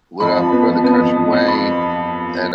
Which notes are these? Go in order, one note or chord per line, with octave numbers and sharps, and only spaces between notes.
F2 B5
F3
B3
F3
B3
F2
F2
F2
B5